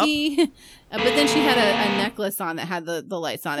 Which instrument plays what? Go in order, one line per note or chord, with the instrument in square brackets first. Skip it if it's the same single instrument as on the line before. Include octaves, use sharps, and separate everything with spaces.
[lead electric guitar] C3 A#3 [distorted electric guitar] G#4 B4 [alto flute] A4